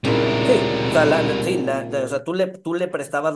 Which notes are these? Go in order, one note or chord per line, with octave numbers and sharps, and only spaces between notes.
G#1 A#2 C#3 G3 C#4 E4 A#4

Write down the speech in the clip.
Sí, o sea, la, la- sí, la, la- o sea, tú le, tú le prestabas